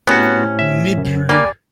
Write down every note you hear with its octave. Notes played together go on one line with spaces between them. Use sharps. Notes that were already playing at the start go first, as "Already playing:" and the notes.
A2 C3 B3 C#4 F#4
E5
F#2
G3 A#3 D5 G#5